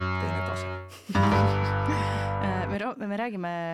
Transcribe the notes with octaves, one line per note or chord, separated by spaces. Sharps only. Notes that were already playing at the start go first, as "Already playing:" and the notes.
Already playing: F#2
G2
G#2
G1 G2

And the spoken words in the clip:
teine tase äh, me, me räägime,